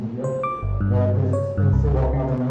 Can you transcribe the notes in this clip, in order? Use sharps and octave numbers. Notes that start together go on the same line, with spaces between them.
C5
D6
G1
G2
C#5
G2
C2
C#3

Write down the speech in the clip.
dia. É, tem, tem que ser votada no